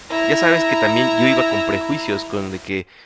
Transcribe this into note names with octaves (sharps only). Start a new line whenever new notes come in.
E4 A#5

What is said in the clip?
ya sabes que también yo iba con prejuicios, con de que